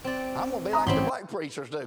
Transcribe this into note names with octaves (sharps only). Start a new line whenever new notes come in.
C4 D5
A#5 D#6
A1 C4 B5 C6